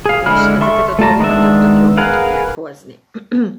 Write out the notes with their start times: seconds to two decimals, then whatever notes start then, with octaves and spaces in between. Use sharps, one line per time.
0.06 G#4 F5
0.26 D3 G#3 E4 B5 F6
0.61 A4 E5 C6 C#6
0.99 A3 F4 A5 A#5
1.20 D#3 G#3 B3 D4 E5
1.97 G#4 A#4 B4 F5 F#5